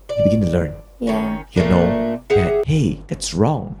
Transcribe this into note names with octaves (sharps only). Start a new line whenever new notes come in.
D5
D#3 C#4
A#2 A3 A#3 D4
G4 G#4 E5 F#5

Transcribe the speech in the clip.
you begin to learn. Yeah. you know that hey that's wrong.